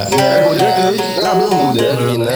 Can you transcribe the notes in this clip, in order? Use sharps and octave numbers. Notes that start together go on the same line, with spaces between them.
F#3
G3
F#3
F#3
F#3
F#3
G#3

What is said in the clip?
Iya. Udah cuy. Nah, belum udah Belum Gina.